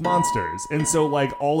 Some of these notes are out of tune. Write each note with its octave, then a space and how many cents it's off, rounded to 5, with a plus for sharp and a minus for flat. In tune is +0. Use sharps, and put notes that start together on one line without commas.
B5 -30
B5 -25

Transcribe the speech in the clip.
monsters. And so like all